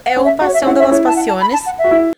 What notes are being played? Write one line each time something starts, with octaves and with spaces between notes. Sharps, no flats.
F#5
C#4
E5
F#4 F#5
C#5
E5
C#4
E4 F#5
E5
C#4
E4 C#5
A5
F#5
A5
B5
A5
F#5
E5
F#4
E4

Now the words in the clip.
é o Passeão de las Passiones,